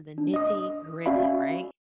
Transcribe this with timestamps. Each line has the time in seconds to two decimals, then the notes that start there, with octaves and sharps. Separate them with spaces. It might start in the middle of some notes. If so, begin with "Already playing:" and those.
0.18 D4
0.34 D#5 D#6
1.06 C#4 F#4 D5 E5 F5 B5